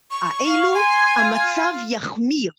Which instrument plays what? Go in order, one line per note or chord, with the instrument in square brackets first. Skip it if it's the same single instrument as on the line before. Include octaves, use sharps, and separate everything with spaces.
[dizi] C#6
[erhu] F5
[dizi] G#5 [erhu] C6
[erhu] F4